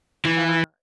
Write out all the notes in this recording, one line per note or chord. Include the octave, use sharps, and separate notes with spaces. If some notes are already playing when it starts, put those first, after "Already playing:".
E3